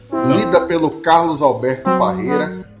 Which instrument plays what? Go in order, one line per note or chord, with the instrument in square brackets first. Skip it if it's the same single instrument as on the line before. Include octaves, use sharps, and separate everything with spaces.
[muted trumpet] C4 [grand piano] E4
[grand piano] F#3 [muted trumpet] C4
[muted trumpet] B3